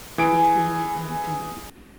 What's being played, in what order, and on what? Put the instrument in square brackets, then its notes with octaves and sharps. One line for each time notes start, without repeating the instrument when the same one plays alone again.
[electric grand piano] E3 D7 [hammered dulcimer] G#4